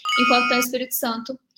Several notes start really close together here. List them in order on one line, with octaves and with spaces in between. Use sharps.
D#6 F#7 C#7 F6 D#7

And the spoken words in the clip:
enquanto tem o Espírito Santo